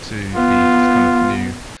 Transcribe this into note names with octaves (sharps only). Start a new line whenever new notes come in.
B3 F4